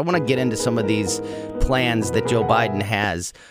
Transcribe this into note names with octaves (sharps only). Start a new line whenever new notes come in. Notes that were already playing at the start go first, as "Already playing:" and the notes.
G#2 G#4 B4
D#4 A#4
B3 G#4 B4
E3 A#4
G#2 A#4
D#4
B3
E3
B2 B4
A#4
B2 G#4 B4
F#5
B3 E5 G#5